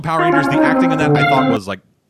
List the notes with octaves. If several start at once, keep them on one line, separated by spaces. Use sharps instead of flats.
F4
C#4
D#4
C4
D3
F5
C4